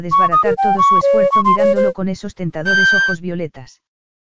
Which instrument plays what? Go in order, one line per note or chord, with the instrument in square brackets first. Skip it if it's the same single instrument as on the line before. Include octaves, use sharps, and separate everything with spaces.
[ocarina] C#6
D#6
A#4
G5
C#6
C#5
C#6
C6
C#5
C5
[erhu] G6